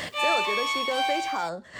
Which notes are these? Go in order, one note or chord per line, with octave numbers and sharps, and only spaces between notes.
D5 A5
C#6
G5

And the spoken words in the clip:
所以我觉得是一个非常